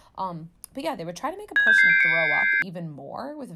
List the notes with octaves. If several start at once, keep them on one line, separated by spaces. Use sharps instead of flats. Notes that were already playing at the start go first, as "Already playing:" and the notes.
G#6
G6
C7
D7
C#7